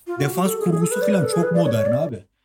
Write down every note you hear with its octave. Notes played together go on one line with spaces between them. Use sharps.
F4
F#4
F#4
A4
G#4
G#4
A4
B4
D5
B4
A4
G#4
B4
D5
C#5
C#5
D5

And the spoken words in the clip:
defans kurgusu falan çok modern abi.